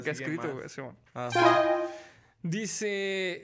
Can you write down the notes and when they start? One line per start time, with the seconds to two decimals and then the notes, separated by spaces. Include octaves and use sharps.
1.32 G5
1.35 F4
1.39 G#5
1.42 E4
1.45 D#5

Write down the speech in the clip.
que ha escrito, güey. Simón. Ajá. Dice